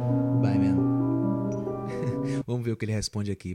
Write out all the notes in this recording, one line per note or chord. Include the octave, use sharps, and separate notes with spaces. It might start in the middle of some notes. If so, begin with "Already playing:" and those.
Already playing: B2 A#3
C#4
B2
C#4
G4
E4
G3
G#3
G4
B3
C#3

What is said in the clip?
Bye, man. Vamos ver o que ele responde aqui.